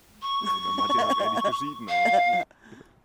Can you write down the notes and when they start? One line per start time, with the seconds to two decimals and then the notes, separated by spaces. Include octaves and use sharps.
0.22 C#6
1.89 F5